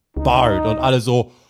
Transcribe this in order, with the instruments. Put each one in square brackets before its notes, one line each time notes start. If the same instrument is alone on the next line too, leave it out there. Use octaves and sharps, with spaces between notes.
[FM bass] C#2 [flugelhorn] D#4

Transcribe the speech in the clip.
barred. Und alle so,